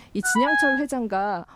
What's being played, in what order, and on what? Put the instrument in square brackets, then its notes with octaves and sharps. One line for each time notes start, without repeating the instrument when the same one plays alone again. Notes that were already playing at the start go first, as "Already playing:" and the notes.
[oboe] F#5
B5
G#5